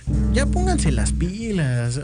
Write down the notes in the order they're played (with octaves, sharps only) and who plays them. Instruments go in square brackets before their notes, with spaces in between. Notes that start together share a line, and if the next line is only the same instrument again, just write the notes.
[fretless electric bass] B1 G#2 D3